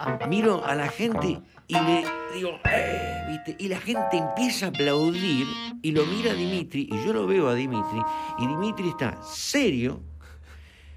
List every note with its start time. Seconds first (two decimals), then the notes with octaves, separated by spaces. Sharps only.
0.06 C3 A3 B3 F#4
0.20 A#3 B4 F5 F#5
1.15 E2 D3
1.73 F#2 F3 C4 D#4 F5 A#5
2.03 E4 A#4 D#5
2.65 E2 D3 G#3 F5 G#6 A#6 B6 E7
3.94 C#5 E5 G5 A5
4.75 F5
5.14 A#3
5.96 F2
6.91 A4
7.18 C#4
7.46 G#5
7.73 D#4
7.98 D#4
8.43 C5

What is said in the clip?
miro a la gente y le digo, "Eh", ¿viste? Y la gente empieza a aplaudir y lo mira a Dimitri, y yo lo veo a Dimitri, y Dimitri está serio,